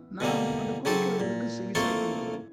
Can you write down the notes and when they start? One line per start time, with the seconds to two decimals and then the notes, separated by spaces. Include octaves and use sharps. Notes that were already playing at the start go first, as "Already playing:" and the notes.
0.20 B2 D3 G3 A#3
0.85 C#3 F#3 G4 A4 C5
1.20 A#2
1.75 F2 A3 A#3 A5 C6 C#6